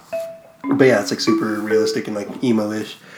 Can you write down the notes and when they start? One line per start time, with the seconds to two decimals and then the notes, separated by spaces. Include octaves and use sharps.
0.13 E5
0.64 C#4
1.27 E4
1.70 A4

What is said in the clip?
But yeah, it's like super realistic and like emo-ish.